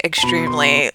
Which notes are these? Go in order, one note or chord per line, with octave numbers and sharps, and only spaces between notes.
A5
B2 B5
C6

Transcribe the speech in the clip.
extremely